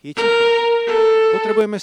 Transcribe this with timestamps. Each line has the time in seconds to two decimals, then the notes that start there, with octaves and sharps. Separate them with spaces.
0.15 A#4
0.86 A4